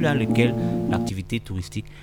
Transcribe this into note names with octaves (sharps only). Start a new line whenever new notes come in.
A#2
A3
A#2
A#2
F3
A#2
A#2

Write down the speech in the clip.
dans lequel l'activité touristique